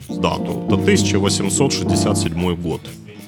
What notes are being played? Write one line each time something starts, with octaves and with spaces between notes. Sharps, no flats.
F3 A#3 D4
F3 A#3 D4
G2 D#3 F#3 A#3 D#4
G2 D#3 F#3 A#3 D#4
D#3 F#3 A#3
D#3 F#3 A#3
G2 E3 A3 D4 F4